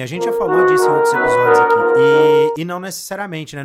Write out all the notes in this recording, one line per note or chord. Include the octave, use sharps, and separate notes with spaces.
F2 F3 A#3 A#4
A#1 G#2 F3 G#3 B3 F#4
D#2 D3 G#3 A#4
F#2 D#3 F#3 B3 B4
D2 D3 F#3 B3 A#4
G#1 G#2 F3 B3 A#4
G#2 D#3 F#3 A#3